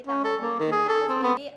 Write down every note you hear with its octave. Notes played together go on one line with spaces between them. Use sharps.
C#4
A4
A#3
D#3
G#4
A4
C4
B3